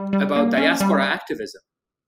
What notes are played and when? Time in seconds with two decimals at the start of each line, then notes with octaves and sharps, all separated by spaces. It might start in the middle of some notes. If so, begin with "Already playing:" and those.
Already playing: G3
0.13 G3
0.36 A#3
0.58 C#4
0.81 G3